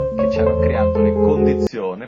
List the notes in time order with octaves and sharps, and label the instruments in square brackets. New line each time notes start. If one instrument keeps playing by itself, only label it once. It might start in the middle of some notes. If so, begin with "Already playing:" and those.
Already playing: [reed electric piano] C#2 C#3 C5
A3
C#5
E2 A4
C5
E2
G#3 C5
G#3 A4
G#3 G#4
G#3 F#4